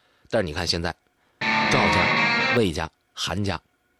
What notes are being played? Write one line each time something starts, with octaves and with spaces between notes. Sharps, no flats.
A2 D3
F2 G#2
D#3 F#3
D#2 B2
A#3
C4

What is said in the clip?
但是你看现在，赵家、魏家、韩家，